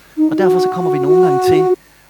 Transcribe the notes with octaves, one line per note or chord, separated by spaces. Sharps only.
D#4
F#4
F#4
F#4